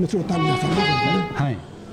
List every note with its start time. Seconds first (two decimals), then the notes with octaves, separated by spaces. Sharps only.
0.34 F#4
0.76 G#4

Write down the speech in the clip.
もちろんタミヤさんもそうですね。はい。